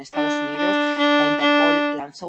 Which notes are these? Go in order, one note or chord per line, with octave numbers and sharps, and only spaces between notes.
D4
D4
D4
D4